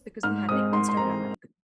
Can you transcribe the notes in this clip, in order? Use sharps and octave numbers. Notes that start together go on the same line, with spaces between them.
G#2 F6
G#3 C4 D#6
G#2 C6
C6
G#3 C4 A#5